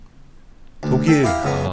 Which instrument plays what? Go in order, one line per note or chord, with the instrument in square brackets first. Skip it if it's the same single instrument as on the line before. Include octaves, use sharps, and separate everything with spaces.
[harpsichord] D2
A4 G5
E4 G4 F5 A#5
C#2 C#3 B3 A#5